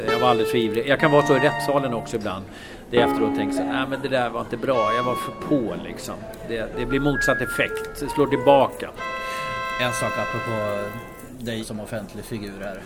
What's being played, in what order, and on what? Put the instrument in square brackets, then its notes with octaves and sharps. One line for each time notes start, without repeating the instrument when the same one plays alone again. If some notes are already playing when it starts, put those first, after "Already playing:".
[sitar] A4
[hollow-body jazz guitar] D3 A3 [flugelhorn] D4 [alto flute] F5 [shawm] A#5
[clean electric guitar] C#4 [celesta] F4 [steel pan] G#4
[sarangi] C#5
[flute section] A4
F6
G#6
F6
A4
A#5
B4
[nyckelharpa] C5 E5